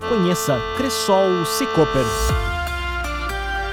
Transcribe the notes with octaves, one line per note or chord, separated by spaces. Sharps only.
A3 D6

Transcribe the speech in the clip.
Conheça Cressol Cicoper.